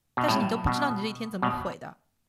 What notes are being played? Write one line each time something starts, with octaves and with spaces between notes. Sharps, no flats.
B2
A2
B2
B2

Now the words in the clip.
但是你都不知道你这一天怎么毁的，